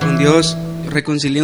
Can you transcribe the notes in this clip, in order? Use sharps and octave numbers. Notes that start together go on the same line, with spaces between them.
E3